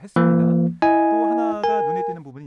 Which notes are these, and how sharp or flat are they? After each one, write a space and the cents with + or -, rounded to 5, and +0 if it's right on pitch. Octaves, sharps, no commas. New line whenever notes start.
F3 -45 A#3 +0
E4 +0 D#5 +5 G#5 +0
A#4 +0 G#5 -20